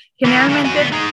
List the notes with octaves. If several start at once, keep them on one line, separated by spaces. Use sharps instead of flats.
E3 A#3
C#3 E3
F#4 G#5
D2 B3
D#4 G#4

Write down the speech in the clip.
Generalmente